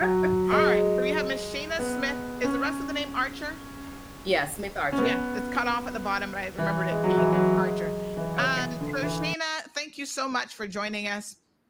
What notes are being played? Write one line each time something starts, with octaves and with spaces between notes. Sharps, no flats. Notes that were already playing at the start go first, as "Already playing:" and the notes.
Already playing: F#3
G#3
B3
C#4
C#4
B3
E3
G#3
F#3
E3
F#3
G#3
E3
D3
E3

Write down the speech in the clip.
All right. So we have Miss Shayna Smith. Is the rest of the name Archer? Yeah, Smith Archer. Yeah, it's cut off at the bottom, but I remembered it being Archer. Okay. Um, so Shayna, thank you so much for joining us.